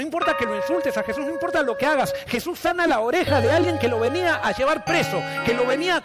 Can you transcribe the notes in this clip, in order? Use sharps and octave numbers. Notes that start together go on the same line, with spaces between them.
C#5 A#5 D#6
G2 C#5 D#5 G#5 G6
D#3 C#4 G5 F#6
D#4 F4 F6